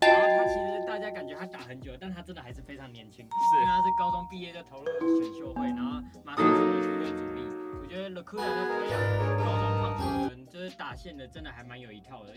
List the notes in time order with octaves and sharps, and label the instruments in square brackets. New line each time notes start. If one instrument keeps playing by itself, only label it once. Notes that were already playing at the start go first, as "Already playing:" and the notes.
[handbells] F4 F#4 D#5 G5 A5 A6
[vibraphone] A#5
[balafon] B4
E4
B3
[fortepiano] F#3 A#3 D#4 A4 D#6
[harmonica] B3 B4 [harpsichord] F#4 G#5 [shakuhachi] G#4
[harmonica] G#3 A#4
[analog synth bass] G#2 [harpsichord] F4 B4 [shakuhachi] D5
[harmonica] D4 A#4 C#5 [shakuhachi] G#4
[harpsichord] G2 [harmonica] A#4 D#5 [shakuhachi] A5
[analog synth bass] F2 [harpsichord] C#4 G#4 G#5 [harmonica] G4